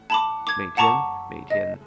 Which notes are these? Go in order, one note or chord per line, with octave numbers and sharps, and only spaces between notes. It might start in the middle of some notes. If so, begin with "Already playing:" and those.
A5 B5 D6
D6 G#6
F#5 A5 A#5 C#6 D6
D#5